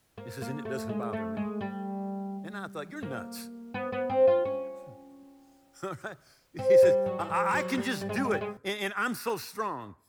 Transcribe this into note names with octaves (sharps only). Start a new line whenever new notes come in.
A#3
A#3
A3
G#3
A3
G#3
G3
A#3
B3
B3
C4
F4
C#4
C4
G3
F#3
E3
F3
F#3
G3
G3
G#3
G3
G#3
G3
G#3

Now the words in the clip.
He says, and it doesn't bother me. And I thought, you're nuts. All right? He says, I, I can just do it, and, and I'm so strong.